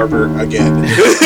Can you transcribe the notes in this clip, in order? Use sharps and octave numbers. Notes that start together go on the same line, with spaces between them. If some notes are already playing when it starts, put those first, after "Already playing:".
Already playing: D#3 E4
D#2
D#2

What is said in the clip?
Harper again.